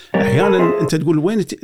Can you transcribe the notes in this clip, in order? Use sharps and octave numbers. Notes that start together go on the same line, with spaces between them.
G3 G4 A#4 C#5 D5
A4 A#4 G#5 B5
F4 G#4 A4 C5 D#5 E5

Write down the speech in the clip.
أحيانا أنت تقول وين